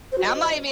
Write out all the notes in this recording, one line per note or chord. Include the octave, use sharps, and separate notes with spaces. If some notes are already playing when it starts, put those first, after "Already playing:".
C5
F#4
D#5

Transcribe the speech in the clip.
And I'm not even